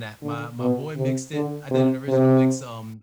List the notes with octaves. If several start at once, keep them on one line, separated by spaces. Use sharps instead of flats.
D3
B2
C3
D3
C3
C3